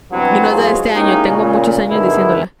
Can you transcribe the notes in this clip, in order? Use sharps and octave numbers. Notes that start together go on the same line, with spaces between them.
G2 B2 E3 F#3 C4 B4
G#2 B2 F#3 F4 G#4
G#3 A#3 C#4 D#4 E4 G4
A#2 C#3
G2 B2 D3 D#3 G#3 E4